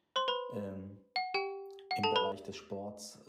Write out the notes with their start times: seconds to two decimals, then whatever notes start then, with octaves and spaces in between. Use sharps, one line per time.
0.16 C5 C6
0.28 B4 B5
1.16 F#5
1.34 G4 G5
1.91 F#5
2.04 A4 A5
2.16 B4 B5